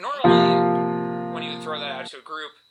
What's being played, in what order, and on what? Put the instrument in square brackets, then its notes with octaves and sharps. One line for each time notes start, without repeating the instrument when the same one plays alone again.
[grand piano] C3 F3 A#3 F4